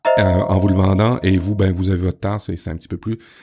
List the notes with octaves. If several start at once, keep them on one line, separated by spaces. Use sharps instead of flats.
C5 D#5 E5 A#5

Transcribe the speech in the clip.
euh, en vous le vendant. Et vous ben vous avez votre tasse et c'est un petit peu plus